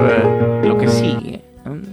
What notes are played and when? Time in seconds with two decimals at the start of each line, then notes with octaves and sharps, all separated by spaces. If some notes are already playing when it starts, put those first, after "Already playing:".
Already playing: A#2 G#4
0.09 A#4
0.17 A#2
0.24 G#4
0.40 A#2
0.63 G#3
0.86 A#2